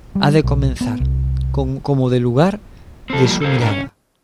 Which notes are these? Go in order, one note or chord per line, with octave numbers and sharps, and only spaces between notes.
G3
B1
B3
C2
C4 A4
F3 G3 A3 A#3
A4 A#4 C5 F5
G#2 B2 D4 A#4
C#4